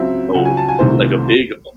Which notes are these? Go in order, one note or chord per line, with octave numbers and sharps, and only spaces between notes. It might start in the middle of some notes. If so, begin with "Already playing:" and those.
Already playing: C#2 C#3 F#3 C4 E5
C#2 C#3 F#3 F#5
G#5
A5
G#5
C2 C3 D#3 A3 C5